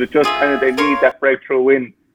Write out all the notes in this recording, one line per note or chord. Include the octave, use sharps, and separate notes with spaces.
F4 G#4 E5
A#4 C#5 F5 C6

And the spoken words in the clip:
it just kind of they need that breakthrough win?